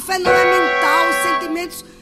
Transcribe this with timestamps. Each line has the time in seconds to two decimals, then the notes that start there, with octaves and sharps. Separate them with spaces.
0.26 B4 C#5 E5 F#5 G5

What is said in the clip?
fé não é mental, os sentimentos,